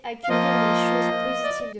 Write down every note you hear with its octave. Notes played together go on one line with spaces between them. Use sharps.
F5
F3 A#3 F4 D#5
D5